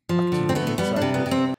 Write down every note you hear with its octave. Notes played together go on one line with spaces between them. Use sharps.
F3
D3
C4
A3 B3
A3
G3 B3
D4
C3
B3
C3
C4